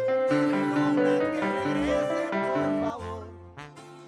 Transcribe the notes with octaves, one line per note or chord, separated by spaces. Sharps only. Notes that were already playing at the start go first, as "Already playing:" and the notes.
Already playing: C5
C4
D3
G3
D3
B3 C#5
D#4
G3
D3
C4 D5
E4
G3 E5
D3